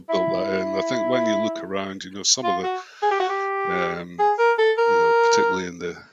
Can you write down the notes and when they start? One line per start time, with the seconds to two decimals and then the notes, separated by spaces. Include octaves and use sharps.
0.09 E4
2.43 F4
2.63 F#4
3.02 G#4
3.11 G4
3.20 F#4
3.29 G4
4.19 G#4
4.38 A#4
4.58 A4
4.78 A#4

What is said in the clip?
of built that in. I think when you look around, you know, some of the um, you know, particularly in the